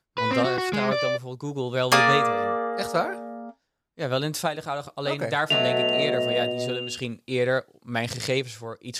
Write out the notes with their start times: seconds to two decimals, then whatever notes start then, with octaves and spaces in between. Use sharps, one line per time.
0.18 B4
0.31 C4
0.44 F#4
0.58 F#4
0.73 G#3
0.92 D5
1.92 A#3 G#4 D5 D#6
5.50 B2 F#3 A3 D#5 F7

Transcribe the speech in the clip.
Want daar vertrouw ik dan bijvoorbeeld Google wel weer beter in. echt waar? Ja, wel in het veilig houden. Alleen daarvan denk ik eerder van ja, die zullen misschien eerder mijn gegevens voor iets